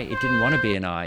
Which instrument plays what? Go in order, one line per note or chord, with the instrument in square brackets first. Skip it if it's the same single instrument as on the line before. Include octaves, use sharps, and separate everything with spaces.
[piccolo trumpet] C5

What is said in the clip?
It didn't want to be an eye.